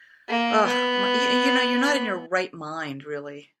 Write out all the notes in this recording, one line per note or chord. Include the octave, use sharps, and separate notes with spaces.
A#3
B3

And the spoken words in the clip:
oh, you, you know, you're not in your right mind, really.